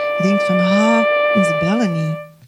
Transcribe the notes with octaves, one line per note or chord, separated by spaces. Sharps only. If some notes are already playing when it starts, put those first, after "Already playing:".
Already playing: D5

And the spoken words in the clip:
Je denkt van, ah, en ze bellen niet.